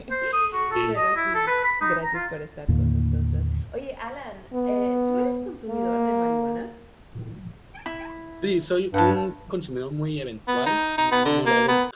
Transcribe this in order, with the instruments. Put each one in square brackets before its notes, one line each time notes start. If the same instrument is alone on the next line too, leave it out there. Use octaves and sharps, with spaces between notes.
[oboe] C5
D#6
F#4
A4
D#5
E4
A4
B4
B5
D#4
A#5
F4
[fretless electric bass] D#2 A2 D3 A#3
[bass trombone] B3
A#3
[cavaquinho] E4 B5
[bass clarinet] G2 [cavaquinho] F#5 A5
[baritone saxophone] B3
D#4
D#4
B3
D3
A#3
B3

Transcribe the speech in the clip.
Pero sí, gracias por estar con nosotros. Oye, Alan, eh, ¿tú eres consumidor de marihuana? Sí, soy un consumidor muy eventual, no, no lo hago